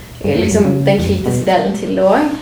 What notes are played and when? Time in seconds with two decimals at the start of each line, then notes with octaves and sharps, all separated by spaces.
0.24 G2
0.39 F#2
0.51 F#2
0.65 C#3
0.99 E2
1.06 F#2
1.26 B2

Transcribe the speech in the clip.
eh, liksom, den kritiske delen til det òg.